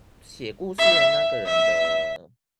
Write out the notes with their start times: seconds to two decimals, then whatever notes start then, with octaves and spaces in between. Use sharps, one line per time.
0.79 E5
1.46 E5